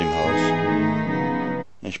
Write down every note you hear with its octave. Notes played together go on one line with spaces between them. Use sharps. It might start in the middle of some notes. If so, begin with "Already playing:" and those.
Already playing: G#4
G#2 E3 B3 D#4
D#3 A3 D#4
C#3 F#3 B3 D#4